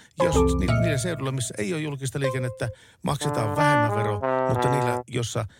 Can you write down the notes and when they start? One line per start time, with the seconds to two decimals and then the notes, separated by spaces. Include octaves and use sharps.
0.20 C5 G#5 B5
0.33 C2 F2 E3 C4 A4 D6
0.68 A#2 D#5 E5 F6 C#7
2.24 C5
3.21 D3
3.56 D4
3.88 G#3
4.21 C3
4.55 B2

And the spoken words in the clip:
jos niillä seudulla, missä ei ole julkista liikennettä, maksetaan vähemmän vero, mutta niillä, jossa